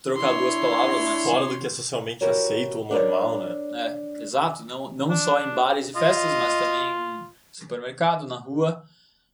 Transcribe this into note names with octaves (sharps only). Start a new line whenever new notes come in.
D4 E4 C#5 C6
E4 F#4 G4 A#4 B4 C#5
D4 A#4 C#5 D5
D4
F4 D#5